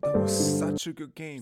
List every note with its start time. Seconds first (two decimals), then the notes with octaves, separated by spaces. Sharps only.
0.03 D5
0.14 G2 A4 C5
0.40 D3